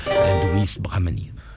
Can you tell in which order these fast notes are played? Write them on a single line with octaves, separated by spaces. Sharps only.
D5 G4 A#4